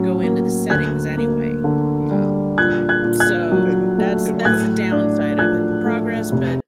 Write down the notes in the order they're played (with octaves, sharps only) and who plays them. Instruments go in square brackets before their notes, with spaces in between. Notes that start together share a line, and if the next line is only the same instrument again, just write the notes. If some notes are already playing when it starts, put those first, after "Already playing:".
Already playing: [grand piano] A2 F#3 C#4
A#3
D2 F#6 G#6
A#3
D3
G3
A#2 F#6 G#6
F#6 G#6
A#2
F#6 G#6
F#3
A3
A2 F#6 G#6
D4
F3 F#6 G#6
A3
F1